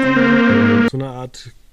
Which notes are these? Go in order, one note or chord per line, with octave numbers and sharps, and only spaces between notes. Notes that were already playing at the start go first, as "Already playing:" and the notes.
Already playing: C4
A#3
G#2